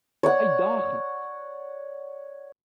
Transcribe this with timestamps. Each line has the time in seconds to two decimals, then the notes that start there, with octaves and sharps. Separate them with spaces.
0.23 C#5 D5 F#5